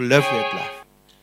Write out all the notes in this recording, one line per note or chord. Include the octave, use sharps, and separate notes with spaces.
G#4 C#5 G5 G#5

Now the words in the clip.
live that life.